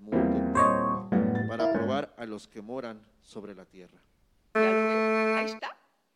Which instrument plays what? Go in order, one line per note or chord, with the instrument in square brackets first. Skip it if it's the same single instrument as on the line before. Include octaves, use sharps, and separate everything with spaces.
[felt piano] E2 F3 G3 [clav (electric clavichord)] A#3 C4 E4
[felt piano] D#1 [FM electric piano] C5 C#5 D#5
[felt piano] F#2 F#5 [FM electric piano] A2 [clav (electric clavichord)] G3 B3
[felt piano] A6
[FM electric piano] E4 [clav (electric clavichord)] A#4 F5
[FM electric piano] G#2 [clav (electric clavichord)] C#4
[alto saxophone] A3